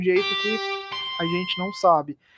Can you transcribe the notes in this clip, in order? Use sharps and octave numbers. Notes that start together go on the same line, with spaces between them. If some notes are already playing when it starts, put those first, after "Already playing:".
G4
C6